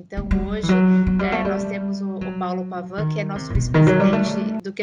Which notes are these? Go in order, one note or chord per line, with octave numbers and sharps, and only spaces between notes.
A3
G3
E3
F#3
F#3
G3
A3
G3
F#3
D#3
C3
A2
B2
D#3
F#3
G3
A3